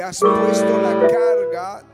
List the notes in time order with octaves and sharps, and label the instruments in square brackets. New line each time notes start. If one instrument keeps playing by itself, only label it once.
[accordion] A2 G3 [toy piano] G#4 A#4 C#6
[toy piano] F4 E5 [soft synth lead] B4